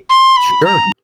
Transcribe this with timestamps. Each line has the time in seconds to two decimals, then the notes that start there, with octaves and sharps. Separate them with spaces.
0.09 C6
0.36 B5
0.64 A#5